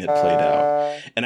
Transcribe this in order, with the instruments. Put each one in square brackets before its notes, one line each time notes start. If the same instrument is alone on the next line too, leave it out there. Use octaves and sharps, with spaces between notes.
[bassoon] D3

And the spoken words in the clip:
had played out, and